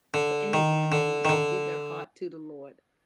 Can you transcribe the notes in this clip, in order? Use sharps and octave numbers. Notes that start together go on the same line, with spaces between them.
D3
D#3
D3
D#3
D3